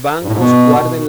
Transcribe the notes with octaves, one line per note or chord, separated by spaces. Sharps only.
G2
A2
G#2
B2